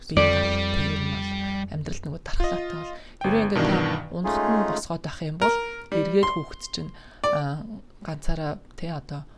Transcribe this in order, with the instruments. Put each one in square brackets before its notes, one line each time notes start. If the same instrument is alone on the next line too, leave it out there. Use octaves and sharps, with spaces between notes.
[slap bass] F2 [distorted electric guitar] G3 [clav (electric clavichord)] D5
[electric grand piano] F4 D#5
G1 G5
G2 B2 D#3 E3 D4
[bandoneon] G#3 A3 C#4 D#4 F4 G#4
[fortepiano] A#4
G3
C6
D5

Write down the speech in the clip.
Биеийн даалгал тий ер нь бол амьдралд нөгөө дархлаатай бол хэрвээ ингээд та унахт нь босгоод байх юм бол эргээд хүүхэд чинь ганцаараа тий одоо